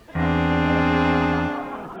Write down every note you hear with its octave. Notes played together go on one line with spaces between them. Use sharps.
E2 C4 D4 G#4